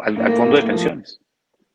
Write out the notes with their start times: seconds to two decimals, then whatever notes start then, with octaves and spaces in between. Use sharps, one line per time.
0.16 A2 A#3
0.45 A2
0.73 F3